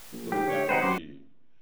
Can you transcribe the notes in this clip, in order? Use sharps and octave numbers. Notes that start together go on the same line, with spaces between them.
A#1
G#2 G4
D3 C#5
G#1 D#4 B4 C5 F#5 G5
F#2 F#5 C6 D6